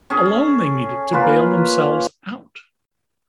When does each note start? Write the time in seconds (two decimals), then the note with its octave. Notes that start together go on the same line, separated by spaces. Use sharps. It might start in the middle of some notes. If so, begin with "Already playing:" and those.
0.10 C#4 G#4 A4
1.13 A#3 F4 B4